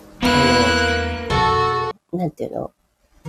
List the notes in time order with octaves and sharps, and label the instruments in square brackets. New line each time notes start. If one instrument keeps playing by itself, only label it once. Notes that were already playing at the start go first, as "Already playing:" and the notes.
[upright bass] E2 B3 [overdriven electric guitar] A#3 B4 [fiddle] E4 F#6
[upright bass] F2 B2 [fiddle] F#4 [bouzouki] A4